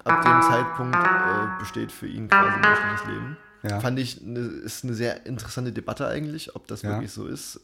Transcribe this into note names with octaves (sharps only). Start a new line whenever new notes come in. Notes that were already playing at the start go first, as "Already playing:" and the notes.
E3
E3
F3
F#3
G3
G#3